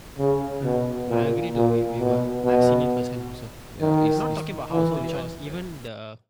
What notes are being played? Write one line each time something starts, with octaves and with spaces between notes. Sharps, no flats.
C#3
B2
A#2
A#2
B2
B2
D#3
E3